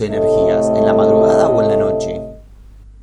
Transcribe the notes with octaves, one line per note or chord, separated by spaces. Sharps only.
A2 C3 A3 A4 D#5